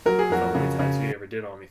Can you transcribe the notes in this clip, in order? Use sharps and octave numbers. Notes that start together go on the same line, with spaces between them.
F#3 A#4
G#4
F2 F#4 A#4
C#3
C#3